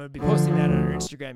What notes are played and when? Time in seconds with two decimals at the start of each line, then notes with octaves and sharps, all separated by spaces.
0.19 D3 F3
0.66 D2